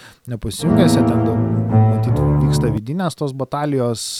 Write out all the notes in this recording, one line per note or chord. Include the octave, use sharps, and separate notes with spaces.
E2 A2 E3 A#3
A1 A2
A2
D2 B2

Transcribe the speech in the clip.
nepasijungęs, ten, matyt, vyksta vidinės tos batalijos,